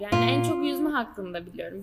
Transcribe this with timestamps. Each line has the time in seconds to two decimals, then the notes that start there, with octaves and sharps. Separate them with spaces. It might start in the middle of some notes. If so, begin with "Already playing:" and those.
0.12 A#2 F4